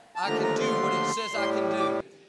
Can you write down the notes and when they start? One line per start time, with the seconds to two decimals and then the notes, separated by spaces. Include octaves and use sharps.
0.16 A5
0.24 D#2 D3 F3 A3 A#5
0.43 A#5
0.61 C6
1.33 A2 G3
1.80 D6